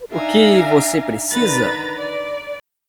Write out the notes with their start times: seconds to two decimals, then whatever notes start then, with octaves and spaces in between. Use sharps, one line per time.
0.10 D4 D#4 E5 F5 G#5 A#5
1.31 D3 D#3 B4 A#5 B5 A6
1.98 D5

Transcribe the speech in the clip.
O que você precisa?